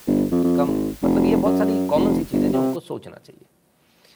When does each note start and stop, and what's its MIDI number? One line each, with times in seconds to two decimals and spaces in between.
0.07 0.25 31
0.32 0.39 41
0.44 0.62 41
0.67 0.89 32
1.02 1.39 29
1.45 1.87 42
1.95 2.18 29
2.33 2.49 31
2.53 2.71 48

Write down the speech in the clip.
कम मतलब ये बहुत सारी कॉमन सी चीज़ें जो हमको सोचना चाहिए।